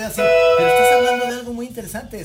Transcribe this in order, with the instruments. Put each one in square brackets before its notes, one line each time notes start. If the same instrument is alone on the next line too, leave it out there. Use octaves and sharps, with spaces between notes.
[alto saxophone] B4 [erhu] E5
[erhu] F#5